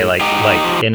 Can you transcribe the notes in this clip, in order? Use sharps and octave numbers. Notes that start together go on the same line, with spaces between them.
G#2 D#4 G4
F3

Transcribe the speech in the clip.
a, like like in